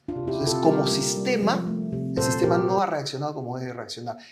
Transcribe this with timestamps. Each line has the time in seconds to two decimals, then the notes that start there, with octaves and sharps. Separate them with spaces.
0.08 D4 F4
0.16 C3
0.27 E4 G4
0.41 C3
0.47 F4 A4
0.65 G3 G4 A#4
0.91 A#3
1.17 G3
1.43 F3
1.67 A3
1.92 C3
2.17 A#2 A4 C5
2.43 A#2 G4 A#4